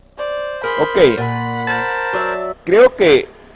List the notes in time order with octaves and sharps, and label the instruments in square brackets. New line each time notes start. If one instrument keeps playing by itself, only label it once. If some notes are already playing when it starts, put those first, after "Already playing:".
[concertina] C5 [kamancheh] D5
[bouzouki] G#4 [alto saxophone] A#4 [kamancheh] B5 C6
[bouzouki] A#2 [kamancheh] F#5 B5
[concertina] A#4 C5 [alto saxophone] A5
[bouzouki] F#3 D5 E5